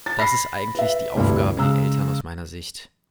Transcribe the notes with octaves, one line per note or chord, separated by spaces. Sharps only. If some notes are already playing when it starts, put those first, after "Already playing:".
A6
B5 A#6 C7
B4 E5
F1 D2 G2 G3 E4
C#3 G#3 A#5 E6